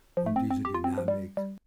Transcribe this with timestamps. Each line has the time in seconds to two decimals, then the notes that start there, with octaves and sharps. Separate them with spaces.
0.17 F3
0.26 A3
0.36 C4
0.50 C4
0.65 G4
0.74 F4
0.84 C4
0.98 F3
1.08 G3
1.37 G3